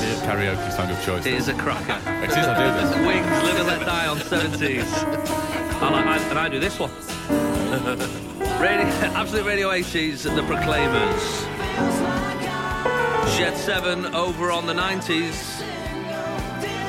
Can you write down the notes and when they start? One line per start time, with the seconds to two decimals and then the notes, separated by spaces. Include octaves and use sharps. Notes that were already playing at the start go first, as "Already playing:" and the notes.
Already playing: A1 G2 D3 F#3 G4
0.20 F#4
0.57 F4
1.32 F1 D#2 D3
2.06 E4
2.32 F4
2.57 D#4
2.81 F#1 F2 C#3 D4
2.95 E4
3.07 D#4
3.27 E4
3.31 D#4
4.31 G1 G2 D#3
4.81 E4
4.93 D#4
5.05 D4
5.31 D#4
5.55 E4
5.80 F1 D#2 D#3 G#3 E4
5.89 D#4
5.97 E4
7.29 D#2 D3 G3 A#3 D4
8.41 G4
8.50 F#4
8.60 F4
8.69 E4
8.79 F#1 F#2 D#3 F#3 D#4
10.28 D#2 D#3 G3 E4
10.53 F4
10.78 A#4
10.95 G#4
11.03 A4
11.77 F2 C#3 F#3 A#3
12.85 B4
12.99 A#4
13.13 A4
13.26 A#1 A2 F#3 G#4